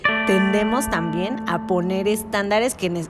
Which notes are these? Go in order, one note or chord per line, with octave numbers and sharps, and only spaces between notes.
A3 D5